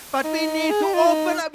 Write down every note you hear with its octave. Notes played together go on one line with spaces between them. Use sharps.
D#4
G#4
G4
F4
D#4